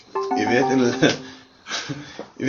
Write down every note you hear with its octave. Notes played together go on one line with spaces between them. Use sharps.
G4 A5 C6
C4 F#5 A5
C4 F#5 A5
G4 G5 A#5
G4
C4